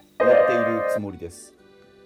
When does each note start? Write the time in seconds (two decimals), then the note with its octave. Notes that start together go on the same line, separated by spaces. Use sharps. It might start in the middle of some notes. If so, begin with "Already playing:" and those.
0.20 C5 D#5
0.31 D5 F5